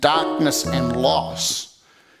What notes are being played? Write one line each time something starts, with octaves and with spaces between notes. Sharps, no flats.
D#4 F4 F#4 A4 C#5 D#5
E2 E3 C#5 E5 E6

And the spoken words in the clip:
darkness and loss.